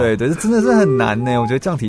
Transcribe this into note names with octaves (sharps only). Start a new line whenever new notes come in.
G4
G#5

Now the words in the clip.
对对，这真的是很难呢。我觉得这样提。